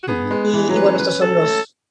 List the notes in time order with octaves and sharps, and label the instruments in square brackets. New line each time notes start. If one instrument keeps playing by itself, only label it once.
[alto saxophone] F#4
[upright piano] B3 [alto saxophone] G#4
[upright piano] G#3 [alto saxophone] B4
[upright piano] E3
F#3
[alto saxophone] B4
[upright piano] C#4
[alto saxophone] B4
A4
[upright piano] A3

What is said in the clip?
y, y, bueno, estos son los,